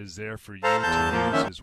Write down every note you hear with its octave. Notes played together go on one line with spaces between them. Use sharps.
A4 C5 F5 A5 A#5
E2 A5 G6
F3 A#3
D#3 C#4 E5